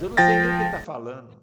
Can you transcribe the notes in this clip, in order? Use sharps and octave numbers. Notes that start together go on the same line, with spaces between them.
F3 G5 A6 A#6